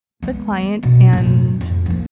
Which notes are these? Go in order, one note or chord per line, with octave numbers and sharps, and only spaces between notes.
G#3 B3
B2
F#2 A2
F2
F3 A#3